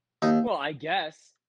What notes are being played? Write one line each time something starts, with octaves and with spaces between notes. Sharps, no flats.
D#2 D#4